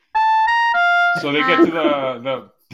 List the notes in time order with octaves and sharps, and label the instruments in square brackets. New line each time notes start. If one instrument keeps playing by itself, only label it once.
[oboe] A5
A#5
F5
C4